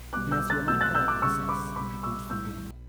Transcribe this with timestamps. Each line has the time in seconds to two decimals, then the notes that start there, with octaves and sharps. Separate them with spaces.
0.13 B2 G3 D6 F#6
0.31 E6 G6
0.50 F#6 A6
0.68 B2 F#3 A3 E6 G6
0.81 F#6 A6
0.95 E6 G6
1.08 D6 F#6
1.22 C#3 G3 C#6 E6
1.49 B5 D6
1.76 B2 G3 B5 D6
2.03 C#6 E6
2.30 A2 G3 E6 G6